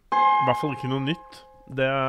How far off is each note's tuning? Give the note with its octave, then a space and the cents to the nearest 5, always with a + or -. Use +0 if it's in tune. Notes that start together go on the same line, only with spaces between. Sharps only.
C5 +0 G#5 +10 C6 +30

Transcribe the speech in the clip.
I hvert fall ikke noe nytt. Det,